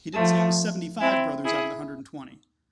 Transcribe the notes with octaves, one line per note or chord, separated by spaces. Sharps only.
F3 A3
C4 E4
E4 G#4